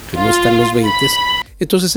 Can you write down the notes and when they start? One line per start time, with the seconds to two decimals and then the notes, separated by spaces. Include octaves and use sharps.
0.17 F4
0.86 B5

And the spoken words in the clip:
que no está en los 20. Entonces